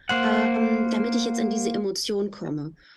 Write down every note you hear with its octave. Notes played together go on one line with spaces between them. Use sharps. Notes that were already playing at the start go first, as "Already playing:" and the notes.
A#3 C5 F#5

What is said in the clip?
ähm, damit ich jetzt in diese Emotion komme?